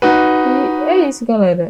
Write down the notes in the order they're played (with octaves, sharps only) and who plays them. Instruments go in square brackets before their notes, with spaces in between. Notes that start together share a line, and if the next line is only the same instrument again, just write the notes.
[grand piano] D#4 F#4 B4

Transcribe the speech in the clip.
E é isso, galera.